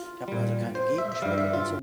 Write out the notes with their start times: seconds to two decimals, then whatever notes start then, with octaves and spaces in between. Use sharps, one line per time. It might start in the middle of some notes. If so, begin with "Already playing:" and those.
Already playing: F4
0.28 A#2 G3
0.75 C5
0.98 E5
1.12 E5
1.22 G2 G3 F5
1.38 E5
1.53 F4